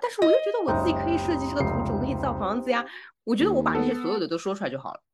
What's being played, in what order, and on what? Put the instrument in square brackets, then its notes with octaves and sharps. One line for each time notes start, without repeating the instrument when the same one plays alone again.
[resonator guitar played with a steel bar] D#5
[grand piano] F#1 C#2 [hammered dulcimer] C3 C4 D#4
[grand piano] F1 C#2 C7
[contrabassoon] D#2
[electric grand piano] B3 A4